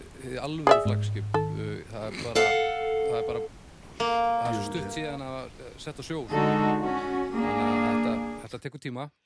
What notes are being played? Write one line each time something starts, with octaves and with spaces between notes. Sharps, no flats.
G#4 D5 E5
G#2
D#3 A4
A4 F5 F#5
A#3
D3 G#3 D#4 F#4 A4
C#4 F#4
A#3 D4 G#4